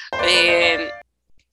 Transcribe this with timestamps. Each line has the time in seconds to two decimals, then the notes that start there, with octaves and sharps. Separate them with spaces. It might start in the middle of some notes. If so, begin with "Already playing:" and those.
0.13 C5
0.19 B4 D5
0.34 B4 D5
0.48 C5 D#5
0.62 D5 F5